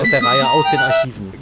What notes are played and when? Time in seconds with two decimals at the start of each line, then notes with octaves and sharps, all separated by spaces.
0.04 B6
0.22 D#6
0.43 A#5
0.65 G5
0.78 F#6
0.89 E5